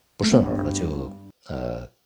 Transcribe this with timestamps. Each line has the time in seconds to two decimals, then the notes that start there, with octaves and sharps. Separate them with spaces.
0.23 A3
0.32 B3
0.41 G2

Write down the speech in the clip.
不顺耳的就呃